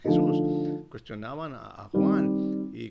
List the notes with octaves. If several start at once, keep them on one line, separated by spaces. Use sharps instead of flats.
D3 F3 A3 D#4
D#3 G3 C4